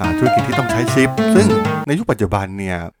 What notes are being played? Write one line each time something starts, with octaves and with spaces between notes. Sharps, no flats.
D#4
F5
C#3
F4
E4
C3
A3
G2
A4
D#3